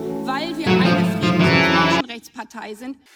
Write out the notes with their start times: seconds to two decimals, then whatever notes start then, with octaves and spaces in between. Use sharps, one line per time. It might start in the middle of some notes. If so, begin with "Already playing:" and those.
Already playing: E3 A3 C#4 F#4 A4
0.66 G#2 E3 F#3 A3
0.85 F3
1.23 F3
1.40 F2 C#3 E3 F#3